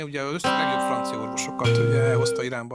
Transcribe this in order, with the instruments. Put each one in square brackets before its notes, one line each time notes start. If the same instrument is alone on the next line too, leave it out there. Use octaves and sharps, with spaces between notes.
[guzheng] G3 C4
[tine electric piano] A#2 [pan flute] A#4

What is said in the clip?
ugye a legjobb francia orvosokat ugye elhozta Iránba